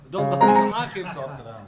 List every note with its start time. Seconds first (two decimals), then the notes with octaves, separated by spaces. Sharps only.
0.18 C#3
0.40 G#3 C4 A#5
0.48 G#5
0.55 A#5